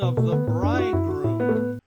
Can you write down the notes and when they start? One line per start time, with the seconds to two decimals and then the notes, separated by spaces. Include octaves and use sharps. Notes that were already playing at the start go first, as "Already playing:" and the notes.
0.02 B2 B3
0.17 B2 A3
0.32 D3 B3
0.47 A2 B3
0.63 F#2 D4
0.73 E4
0.78 F#4
0.93 F#2 E4
1.09 F#4
1.24 A2 E4
1.40 B3
1.49 A3
1.55 B3